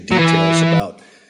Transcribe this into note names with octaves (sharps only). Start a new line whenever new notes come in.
F#3
E3